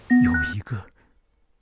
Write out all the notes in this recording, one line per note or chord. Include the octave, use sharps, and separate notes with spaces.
B3 A#6
F#6